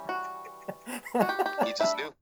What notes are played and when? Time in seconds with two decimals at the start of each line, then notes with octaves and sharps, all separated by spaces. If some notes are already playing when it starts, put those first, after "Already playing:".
Already playing: E3 G3 C#4
0.09 F#4
1.22 F#4
1.29 G4
1.46 G4
1.63 D5
1.80 G3 D4 E5